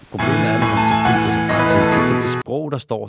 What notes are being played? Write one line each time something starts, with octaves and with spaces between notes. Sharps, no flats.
A2 E3 G#5
A2 E3 G#5
A5
G#5
A2 E3 F#5
A2 E3 D#5
B4
B4
A4
B2 G#4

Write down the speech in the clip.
problemet er, når man så googler sig frem til det så det sprog, der står,